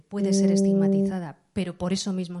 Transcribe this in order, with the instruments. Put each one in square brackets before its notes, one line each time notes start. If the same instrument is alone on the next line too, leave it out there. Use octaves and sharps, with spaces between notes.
[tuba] G3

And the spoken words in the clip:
puede ser estigmatizada, pero por eso mismo